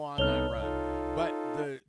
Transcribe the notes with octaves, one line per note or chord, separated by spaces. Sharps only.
C2 B3 D#4 A4 C#5 F6 F7 G7
D#4 F4 A4